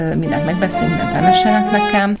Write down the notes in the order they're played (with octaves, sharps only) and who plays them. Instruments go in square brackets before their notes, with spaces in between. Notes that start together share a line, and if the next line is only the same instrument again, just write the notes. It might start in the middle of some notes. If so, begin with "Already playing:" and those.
[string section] F#2 F3 A3 D4 D5
F4 F5
F#4 F#5
G#4 G#5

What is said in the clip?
mindent megbeszélünk, mindent elmesélnek nekem.